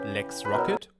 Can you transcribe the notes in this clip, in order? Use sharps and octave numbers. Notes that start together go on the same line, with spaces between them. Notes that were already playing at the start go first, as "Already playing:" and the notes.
Already playing: C#3 E3 G4
B4
B2 F#3 A#4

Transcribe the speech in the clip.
LexRocket,